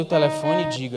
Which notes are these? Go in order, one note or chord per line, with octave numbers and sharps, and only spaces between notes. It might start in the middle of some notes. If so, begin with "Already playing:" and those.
D#4
D#4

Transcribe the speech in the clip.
o telefone e diga,